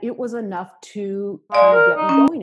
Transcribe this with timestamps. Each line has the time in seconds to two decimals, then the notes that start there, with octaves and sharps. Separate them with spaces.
1.52 G#3 D5 F5
1.72 A#4
1.96 D#4
2.09 C#4